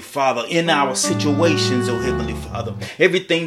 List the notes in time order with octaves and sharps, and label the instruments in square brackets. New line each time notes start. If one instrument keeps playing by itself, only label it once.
[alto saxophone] G3
[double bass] A2 G3 [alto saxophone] D4
[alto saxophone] F#4
[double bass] D2 F3
G2 A#2